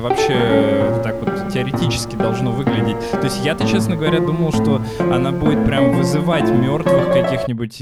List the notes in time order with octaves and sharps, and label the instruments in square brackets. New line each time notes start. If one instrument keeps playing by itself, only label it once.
[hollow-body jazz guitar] G4
A4
G3 A#3
C#4
A#2
G3
A#2
G3
A#2 A#3
G3
A2
F3
A2
F3
A2 A#3
C#4
F3
E4
A2 F4
F3 C#5
D5
C#5
E5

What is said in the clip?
вообще э, так вот теоретически должно выглядеть? То есть я-то, честно говоря, думал, что она будет прям вызывать мертвых каких-нибудь